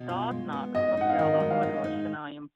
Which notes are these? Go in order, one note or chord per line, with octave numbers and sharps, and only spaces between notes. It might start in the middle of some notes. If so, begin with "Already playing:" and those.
Already playing: B2
F4
G#3
B3
G#2 D#5
D#4 F#5
F5
D#3 D#5
G#3
F5
G#2 D#5
D#4